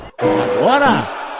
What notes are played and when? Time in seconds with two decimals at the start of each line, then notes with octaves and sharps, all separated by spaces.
0.21 A2 G3 D#4 F4 B4 F5
0.44 C4
0.86 A3 D4